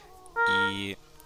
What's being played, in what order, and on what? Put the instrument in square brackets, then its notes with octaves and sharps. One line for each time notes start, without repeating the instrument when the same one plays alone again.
[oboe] A#4